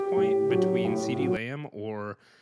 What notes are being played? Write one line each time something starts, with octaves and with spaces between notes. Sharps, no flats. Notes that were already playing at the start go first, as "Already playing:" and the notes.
Already playing: G4
A2
F#3
A2
F#3